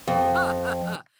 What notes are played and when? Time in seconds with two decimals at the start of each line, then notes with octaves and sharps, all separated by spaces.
0.08 F2